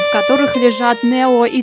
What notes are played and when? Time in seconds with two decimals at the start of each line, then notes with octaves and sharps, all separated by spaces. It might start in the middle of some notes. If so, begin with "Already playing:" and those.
Already playing: D5
0.55 C5
0.90 A#4
1.25 A4